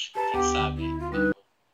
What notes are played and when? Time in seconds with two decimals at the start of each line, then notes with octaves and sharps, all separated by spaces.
0.15 G4 B4 A5 A#5
0.33 D2 B3 G4
0.57 D3
0.77 E4
1.00 F4
1.12 G3 D4 D#4 B4